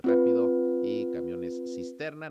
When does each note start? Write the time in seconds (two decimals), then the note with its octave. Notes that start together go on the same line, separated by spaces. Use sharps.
0.04 C4 F4 B4